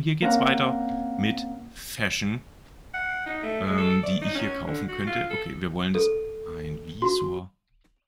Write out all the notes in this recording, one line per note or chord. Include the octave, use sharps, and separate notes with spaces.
A#3 C4 C#4 F5 F#5 A#5
F#5
D#4
A3
G#3
A4
D5
D#4
C#4
D3
F#4
F4
A4
A4
F#4